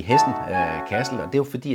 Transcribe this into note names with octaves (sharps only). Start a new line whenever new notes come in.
A3 D#4 F#4 A5
A3 C#4 F#4 G#5
A3 C#4 F#4 F#5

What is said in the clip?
Hessen øh, Kassel, og det er jo fordi,